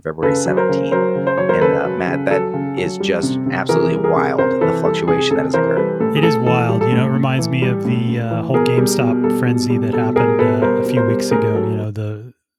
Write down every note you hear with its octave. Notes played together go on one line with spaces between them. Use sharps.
C#3 A4 B4
F#3
A#4 C5
C#3
F#3 A#4 C5
C#3
C5
F#3 C#5
A#4 C5
C#3 A4 B4
F#3
C#3
F#3 A4
C#3
F#3
G3
C3
C3
E3 G#4 A#4
G3
G#4 A#4
C3
C3 A#4 C5
E3 A4 B4
G3 A4
C3 G#4
C3 A4
E3 A#4 C5
G3 A4 B4
A2 A4
G#4
A2 A4
E3 A4
G3
A4
A2
A2
E3
G3
A2
A2
E3
B2 G#4 A#4
G3
B2
G3 A4
B2
G3
B2 A4
G3 G#4 A#4
B2 A4 B4
G3 A#4 C5
B2
A#4 C5
G3
A2 G#4 A#4
F#3 A4